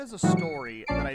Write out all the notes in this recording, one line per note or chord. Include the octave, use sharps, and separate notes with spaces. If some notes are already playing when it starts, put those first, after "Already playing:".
A2 D#3 F3 G3 E4 F#4
C#7
A#1 C#4 D5 A5 C7 D7